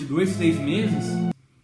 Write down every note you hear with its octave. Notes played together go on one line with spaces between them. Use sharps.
G#2 F3 G#3 E5
A#2 F3 A3 F#5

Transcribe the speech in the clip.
de dois, três meses,